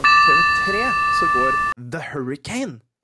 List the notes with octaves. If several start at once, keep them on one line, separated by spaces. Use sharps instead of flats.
D6 A6 E7